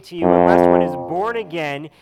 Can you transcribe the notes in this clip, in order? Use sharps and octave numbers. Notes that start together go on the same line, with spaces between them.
F2